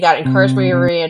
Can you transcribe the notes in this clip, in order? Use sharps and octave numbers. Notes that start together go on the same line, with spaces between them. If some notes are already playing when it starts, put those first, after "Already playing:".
C3
C3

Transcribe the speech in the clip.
got encourage Maria